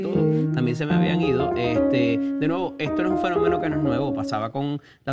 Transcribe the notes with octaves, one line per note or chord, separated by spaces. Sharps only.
D#3
F3
F3
G#4
F4
F4
D#4
C#4
D#4
F4
G#4
F4
D#4
D#4
C#4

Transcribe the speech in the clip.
y todo, también se me habían ido. Este, de nuevo, esto no es un fenómeno que no es nuevo, pasaba con la